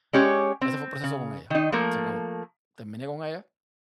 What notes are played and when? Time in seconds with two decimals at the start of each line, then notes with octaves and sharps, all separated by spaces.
0.13 G#3 C#4 G4 C#5
0.61 C4
1.04 C#3
1.50 D#3 D#4
1.72 F3 A3 A#3